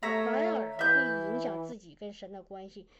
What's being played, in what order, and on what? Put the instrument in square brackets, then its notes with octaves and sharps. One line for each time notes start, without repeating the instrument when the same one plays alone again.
[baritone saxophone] A3 [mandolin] C#5 E5 A#5
[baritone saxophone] E3 [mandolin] E5 G6